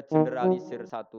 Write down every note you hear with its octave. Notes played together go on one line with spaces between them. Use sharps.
D#3
F#3